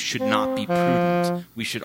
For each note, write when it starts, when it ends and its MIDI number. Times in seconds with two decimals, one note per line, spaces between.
0.20 0.60 60
0.68 1.36 53